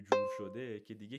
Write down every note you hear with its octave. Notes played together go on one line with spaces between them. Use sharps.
C5